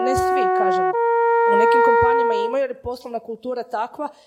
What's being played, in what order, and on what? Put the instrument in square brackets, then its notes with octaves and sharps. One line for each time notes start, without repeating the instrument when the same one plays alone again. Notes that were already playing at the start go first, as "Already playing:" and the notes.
Already playing: [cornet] F#4
A#4